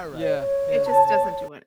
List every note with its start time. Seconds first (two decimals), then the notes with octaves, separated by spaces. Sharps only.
0.21 C#5
0.87 A5